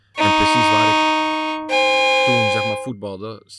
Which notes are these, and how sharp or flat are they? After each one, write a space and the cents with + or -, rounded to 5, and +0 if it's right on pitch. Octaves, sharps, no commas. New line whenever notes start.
D#4 +0 C#6 +0
C5 +0 G#5 -35